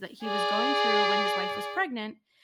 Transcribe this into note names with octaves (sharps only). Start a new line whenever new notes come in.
G#4 D5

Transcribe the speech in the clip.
that he was going through when his wife was pregnant.